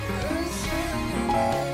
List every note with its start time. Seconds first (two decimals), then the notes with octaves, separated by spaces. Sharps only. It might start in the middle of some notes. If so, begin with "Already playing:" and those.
Already playing: C#5
0.09 G3
0.30 C#4 E4
0.51 G3
0.72 C#4 E4
0.93 A#2
1.13 G3 A#3
1.29 G#5
1.34 A#2 E5 G5